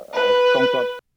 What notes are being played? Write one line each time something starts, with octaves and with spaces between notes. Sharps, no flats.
B4